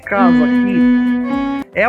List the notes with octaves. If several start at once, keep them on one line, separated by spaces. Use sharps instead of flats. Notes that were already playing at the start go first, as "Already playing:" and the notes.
B3
B3
C#4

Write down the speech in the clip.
caso aqui é